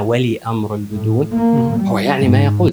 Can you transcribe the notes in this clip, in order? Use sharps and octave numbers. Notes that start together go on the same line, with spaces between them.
A2
A#3
G3
G#2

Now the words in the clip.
ولي أمر البدون هو يعني ما يقول